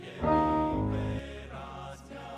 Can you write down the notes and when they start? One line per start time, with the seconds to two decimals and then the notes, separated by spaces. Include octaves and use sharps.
0.18 D#2 D#4
0.69 G#1